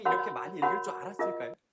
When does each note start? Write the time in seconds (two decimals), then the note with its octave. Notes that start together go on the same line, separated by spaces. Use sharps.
0.05 F#4 A#4 C#5 F#5 B5
0.62 F#4 A#4 C#5 F#5 B5
1.19 F4 A#4 D#5